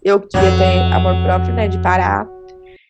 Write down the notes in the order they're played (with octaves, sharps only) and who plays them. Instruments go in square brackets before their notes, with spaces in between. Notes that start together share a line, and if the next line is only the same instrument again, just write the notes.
[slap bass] F2 [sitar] F#3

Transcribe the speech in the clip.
Eu que devia ter amor próprio, né, de parar.